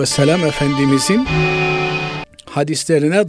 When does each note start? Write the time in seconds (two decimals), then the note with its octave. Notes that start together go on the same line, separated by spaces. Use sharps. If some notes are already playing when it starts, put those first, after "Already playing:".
0.12 D4
1.26 D3 D#3 F#3 C4 F#4 D#7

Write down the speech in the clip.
vesselam Efendimizin hadislerine